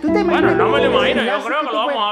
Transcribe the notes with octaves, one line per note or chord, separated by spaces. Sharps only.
C2 E4
F4
B2 G4
A4
C2 B4
C5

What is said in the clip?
¿Tú te imaginas Bueno, no me lo imagino, yo creo que tú lo puedes- vamos